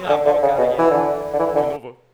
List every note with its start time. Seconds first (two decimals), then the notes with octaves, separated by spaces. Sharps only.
0.09 D3
0.26 D3
0.43 C#3
0.58 B2
0.79 E3
0.91 D3
1.33 D3
1.39 E3
1.55 D3